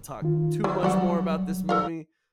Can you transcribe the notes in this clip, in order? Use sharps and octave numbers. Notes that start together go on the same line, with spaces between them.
D#3 F4
E3
F#3 G3 F#4 D5 F#5
A4 A#4 F5